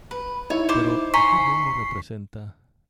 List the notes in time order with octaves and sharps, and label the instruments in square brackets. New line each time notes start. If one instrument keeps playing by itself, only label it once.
[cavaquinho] B4
[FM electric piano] D#4 E4 [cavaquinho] C#5
[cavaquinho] C5 D6
[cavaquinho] G#5 A#5 C6 [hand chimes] C#6 B6 [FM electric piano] C7